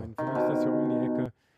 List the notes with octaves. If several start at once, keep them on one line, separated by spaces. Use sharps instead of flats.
D#3
C3
B2